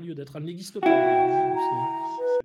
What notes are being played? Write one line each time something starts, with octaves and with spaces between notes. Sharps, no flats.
E4 F#4 G5
A#5
B4